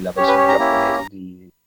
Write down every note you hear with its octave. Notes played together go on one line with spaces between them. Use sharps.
C#4 G4 C#5
B4
C#5
A#5
A#3 C#4 E4 G4